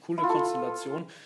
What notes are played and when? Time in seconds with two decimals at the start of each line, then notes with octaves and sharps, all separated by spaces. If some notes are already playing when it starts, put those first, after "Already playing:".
0.18 E4
0.24 F4
0.29 A4